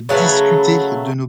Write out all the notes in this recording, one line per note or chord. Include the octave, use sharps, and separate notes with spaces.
C#3 F#3 A3 B4